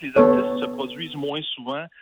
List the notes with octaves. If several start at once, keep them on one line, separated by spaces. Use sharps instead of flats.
B3 A4 C#5